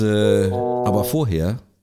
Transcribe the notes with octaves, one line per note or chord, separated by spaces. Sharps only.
A#4
B2